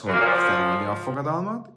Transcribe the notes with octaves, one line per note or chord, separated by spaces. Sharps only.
F#2
A#3
A#2
F3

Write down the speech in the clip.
hogy feloldja a fogadalmat,